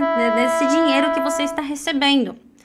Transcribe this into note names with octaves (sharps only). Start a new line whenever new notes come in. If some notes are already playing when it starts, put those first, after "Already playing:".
Already playing: E4